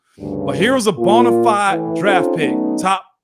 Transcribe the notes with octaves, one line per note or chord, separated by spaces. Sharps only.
D2 G2 C#3
A#2 A#3 F4
A2 E3
C4 C#4 D#4 F4 A4 C5
F#3 A3 B3 C#4 D#4